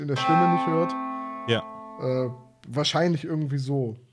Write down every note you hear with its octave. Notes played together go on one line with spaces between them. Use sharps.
A3 C4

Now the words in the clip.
in der Stimme nicht hört. Ja. Äh, wahrscheinlich irgendwie so.